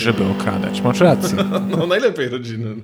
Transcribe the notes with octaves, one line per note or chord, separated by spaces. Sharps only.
G3 B3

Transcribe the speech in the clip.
żeby okradać. Masz rację. No, najlepiej rodziny.